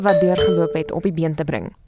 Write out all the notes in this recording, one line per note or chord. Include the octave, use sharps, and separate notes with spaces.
D5
A4